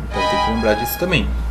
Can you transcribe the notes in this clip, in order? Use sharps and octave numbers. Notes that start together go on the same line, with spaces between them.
D#5 G5 G#5 B5
G#5